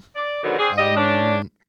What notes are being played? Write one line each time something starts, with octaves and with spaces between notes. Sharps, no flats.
D5
G#2 B2 D3 D#3 F#3
C4 D4 G#4
G3 D#5
E2 C#4 D4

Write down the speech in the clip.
Um,